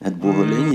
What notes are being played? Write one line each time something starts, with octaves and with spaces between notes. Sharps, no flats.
D#3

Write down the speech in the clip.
От Бога ли они?